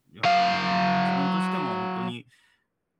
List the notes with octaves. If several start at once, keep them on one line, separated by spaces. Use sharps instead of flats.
F#3 F5